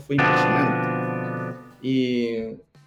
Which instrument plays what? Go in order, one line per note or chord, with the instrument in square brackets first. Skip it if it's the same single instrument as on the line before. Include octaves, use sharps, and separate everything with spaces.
[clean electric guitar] B2 D3 F3 B3 C4 D4